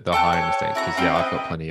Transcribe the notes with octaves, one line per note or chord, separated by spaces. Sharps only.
A4 G5 A5 F#6
C#5
E4 F#4 A#5
C4 C#4 E4 G5
B4 D#5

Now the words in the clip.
the hiring mistakes? Because yeah, I've got plenty